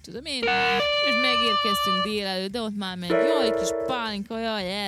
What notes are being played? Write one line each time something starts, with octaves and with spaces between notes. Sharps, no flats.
A#4 F#5
D5
E4 A4 A#4 C#5 D5 E5